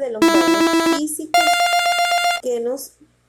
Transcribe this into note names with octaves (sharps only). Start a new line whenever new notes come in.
E4
F5